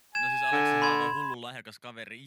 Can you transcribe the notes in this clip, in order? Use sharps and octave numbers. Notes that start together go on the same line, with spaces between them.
G#5 G#6 E7
D3
B5 C6 G#6